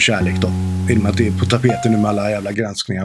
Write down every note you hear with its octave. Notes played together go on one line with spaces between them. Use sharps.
F#2
F5